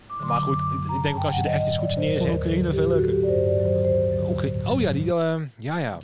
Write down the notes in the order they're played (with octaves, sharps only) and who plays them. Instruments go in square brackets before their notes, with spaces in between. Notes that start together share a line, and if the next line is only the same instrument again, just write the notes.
[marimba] D6
D3 F#3 C6
D6
F#2 D6
D6
D3 F#3
A#5
G2 A5
G5
D3 F#3 F#5
D#5
A2 D#5
D5
F#3
C5
D#2 A#4
D3 F#3 A4
A2 G4
F#4
F#3 A4
G4
D5
G2 C5
D5
D#3 F#3
C5
D2 C5
D3 F#3
A2
F#3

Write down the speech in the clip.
maar goed, ik denk ook als je er echt iets goeds Voor neerzet. Oekraïne veel leuker. Oké. Oh ja, die, uh, ja, ja.